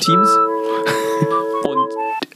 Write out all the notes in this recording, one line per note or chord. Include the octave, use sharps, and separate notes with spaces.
E4 A4 C#5 E6
D6
C#6
C6
A5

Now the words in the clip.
Teams. und